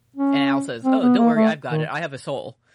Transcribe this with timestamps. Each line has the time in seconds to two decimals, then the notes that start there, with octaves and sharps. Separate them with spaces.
0.16 C#4
0.84 C4
1.02 B3
1.18 A#3
1.36 A3
1.70 D#3